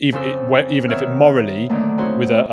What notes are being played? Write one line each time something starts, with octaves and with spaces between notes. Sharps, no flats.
F2 C#3 C5 E6
D#3 B3 C#5 E5 E6 F6
A#2 D3 D#3 F#3 A3 A#3
C4 D#4 E4 F#4 C5 C#5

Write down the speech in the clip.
even even if it morally with a,